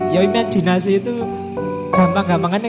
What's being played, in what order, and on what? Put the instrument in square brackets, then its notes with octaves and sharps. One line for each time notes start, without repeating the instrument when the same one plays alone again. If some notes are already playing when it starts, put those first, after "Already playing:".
Already playing: [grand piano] G2 F#4 E5 F#5
F#3 A3
B2
G3 C#4
F#2 G4 G5
D3 F#3 B4 B5
F#2 C#5 C#6
G3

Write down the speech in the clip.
Ya imajinasi itu gampang-gampangannya